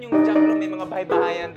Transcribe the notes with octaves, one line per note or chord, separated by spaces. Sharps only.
D#4 G4 D5 D#5
D#4 D5 D#5
F4 G#4 B4